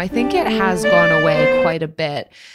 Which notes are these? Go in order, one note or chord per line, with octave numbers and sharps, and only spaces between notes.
D4 G4
A3
D5
B3 C5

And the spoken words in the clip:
I think it has gone away quite a bit